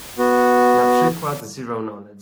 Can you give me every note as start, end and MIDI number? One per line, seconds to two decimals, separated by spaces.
0.18 1.08 59
0.18 1.08 66